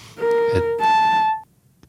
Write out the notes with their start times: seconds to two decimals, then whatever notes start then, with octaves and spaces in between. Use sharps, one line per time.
0.20 A#4
0.81 A5